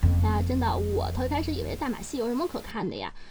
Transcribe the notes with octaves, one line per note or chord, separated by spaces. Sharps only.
F#1 F2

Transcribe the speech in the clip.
哎呀，真的，我头一开始以为大马戏有什么可看的呀，